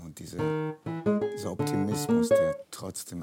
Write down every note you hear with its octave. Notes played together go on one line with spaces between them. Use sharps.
D#3
E3
G#3
G#4
D3
D3
A#3
C#5